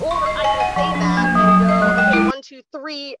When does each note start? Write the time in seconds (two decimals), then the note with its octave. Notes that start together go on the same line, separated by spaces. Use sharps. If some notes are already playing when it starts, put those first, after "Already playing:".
0.11 C#6
0.26 D#5
0.44 G#5
0.60 F#5
0.76 F3
0.95 D4
1.17 A#3
1.35 F#3
1.69 D#5
1.82 G#3
1.98 G5
2.13 E4